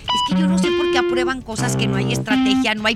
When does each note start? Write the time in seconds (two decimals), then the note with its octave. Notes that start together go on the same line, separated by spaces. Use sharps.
0.10 B5
0.31 F#3
0.64 F4
1.58 C2
2.31 C4